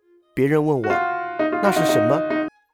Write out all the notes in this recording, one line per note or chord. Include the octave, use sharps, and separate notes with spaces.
F#4
F4
D#4
F4
F#4
D#4
D#4
D#4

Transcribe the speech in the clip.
别人问我那是什么？